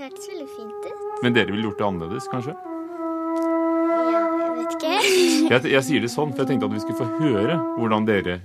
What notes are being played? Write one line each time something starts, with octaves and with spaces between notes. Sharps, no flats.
G4
G#4
G4
F#4
E4
F4
E4
C#4
B3
C4
B3
C4
A#3
B3
C#4
C4
E4